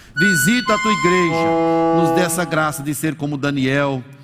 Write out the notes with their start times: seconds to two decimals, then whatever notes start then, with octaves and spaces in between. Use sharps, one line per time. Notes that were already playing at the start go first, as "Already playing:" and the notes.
0.17 F#6
0.67 C6
1.27 E3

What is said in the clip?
Visita a Tua igreja, nos dê essa graça de ser como Daniel,